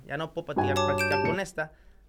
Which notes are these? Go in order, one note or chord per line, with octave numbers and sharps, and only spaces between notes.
G2 F#4 G#5
C#5 A5 D6
G6 D7 E7
G4 A5
D#1 C#7